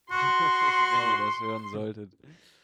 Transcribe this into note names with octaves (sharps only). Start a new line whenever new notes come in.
F#4 C6